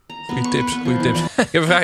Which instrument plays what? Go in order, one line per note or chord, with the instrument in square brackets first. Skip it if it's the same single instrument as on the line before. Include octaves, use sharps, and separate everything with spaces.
[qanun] A#5
B3
C#6
B4
B3
F3
E3
D5